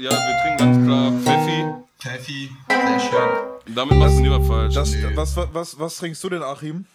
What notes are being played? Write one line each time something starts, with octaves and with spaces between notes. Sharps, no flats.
F5
B2
D#3
G#3 B3 C4 G5 B5
A#4 B4 C#5 D#5
C#2 G4